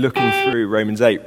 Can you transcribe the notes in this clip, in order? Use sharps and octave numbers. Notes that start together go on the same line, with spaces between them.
G4